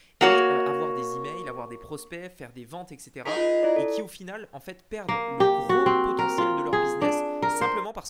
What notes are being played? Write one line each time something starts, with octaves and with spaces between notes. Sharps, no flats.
A#3 F#4 C#5
D#4 G#4 A#4 B6
F4
E4 D5
A4
A#3
G4
F#4
C4
A#4
F4
G#4
D4
A#4
C5